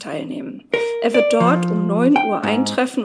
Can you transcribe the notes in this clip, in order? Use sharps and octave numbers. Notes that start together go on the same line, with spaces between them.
A#4
D5
F3
G5
G#2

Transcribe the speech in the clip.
teilnehmen. Er wird dort um 9 Uhr eintreffen